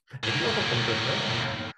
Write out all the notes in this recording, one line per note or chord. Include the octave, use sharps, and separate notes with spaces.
A2 A#3